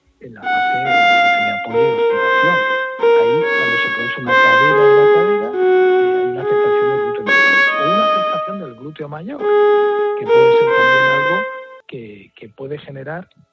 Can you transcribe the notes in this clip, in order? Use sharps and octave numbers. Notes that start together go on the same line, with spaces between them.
F#5
F5
A#4
C5
A#4
C#5
C5
G#4
F#4
G#4
C#5
D#5
G#4
A#4
C5